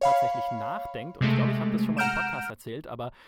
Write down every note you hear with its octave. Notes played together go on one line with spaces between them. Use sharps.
C#5 F5 B5
C3 G#3 A3
F#5 A#5 F6 G6 D7 E7